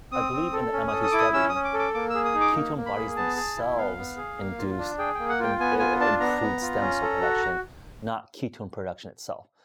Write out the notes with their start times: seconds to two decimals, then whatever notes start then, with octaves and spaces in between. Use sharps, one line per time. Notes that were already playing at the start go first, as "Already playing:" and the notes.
0.12 C4 D#6
0.32 C4
0.53 A4
0.73 C#4
0.88 A4 D#6
1.03 D#6
1.11 E4 D6
1.18 D#6
1.33 C#4 E6
1.49 D#6
1.54 C#4
1.64 D6
1.73 A4
1.79 D6
1.94 A#3 D6
2.10 G#4 E6
2.25 D#6
2.34 D#4
2.41 D6
2.55 A#3
2.76 A#3
2.86 B5
2.96 G#4
3.16 B3 A5
3.36 G#4
3.57 E4
3.76 B3 F5
3.97 B3
4.17 G#4
4.38 A#3
4.59 F4
4.78 D4
4.99 G#4 G5
5.14 A#3 G5
5.29 F#5
5.40 F4 G5
5.60 B3 G#5
5.79 F4 G#5
6.00 D4 A5
6.20 B3 A#5
6.41 B3
6.62 F4
6.81 C#4
7.02 A4
7.21 F#4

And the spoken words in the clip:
I believe in the MIT study, ketone bodies themselves induce in, uh, improved stem cell production, not ketone production itself.